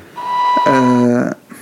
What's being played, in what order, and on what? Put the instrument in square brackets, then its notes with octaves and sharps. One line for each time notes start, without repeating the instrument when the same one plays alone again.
[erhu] B5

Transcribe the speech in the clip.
آه